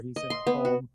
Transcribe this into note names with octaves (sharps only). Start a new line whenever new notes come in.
D#5
C6
B3
F#4